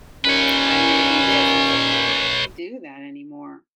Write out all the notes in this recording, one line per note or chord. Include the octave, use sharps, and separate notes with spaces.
D#2 A#2 C#4 B4 C#5